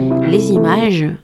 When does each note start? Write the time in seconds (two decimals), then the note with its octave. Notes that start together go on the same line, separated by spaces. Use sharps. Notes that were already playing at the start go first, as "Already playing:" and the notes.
Already playing: C3 F#3
0.10 E4
0.32 A4
0.56 A3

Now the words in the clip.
les images,